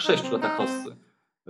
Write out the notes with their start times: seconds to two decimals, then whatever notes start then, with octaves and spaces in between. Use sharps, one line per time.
0.05 D#4
0.23 C4
0.41 D#4
0.59 C4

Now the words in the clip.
6 latach hossy.